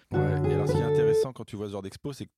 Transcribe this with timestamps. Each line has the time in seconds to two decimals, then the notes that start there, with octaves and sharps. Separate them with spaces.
0.13 F#2 D3 F#4
0.44 G#4
0.69 B4
0.74 A4